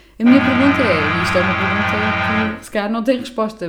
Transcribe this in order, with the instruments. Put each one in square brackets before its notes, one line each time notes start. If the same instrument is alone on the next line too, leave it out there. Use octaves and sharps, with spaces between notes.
[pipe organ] F#2 A2 F3 F#3 G#3 G5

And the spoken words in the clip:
A minha pergunta é, e isto é uma pergunta que se calhar não tem resposta,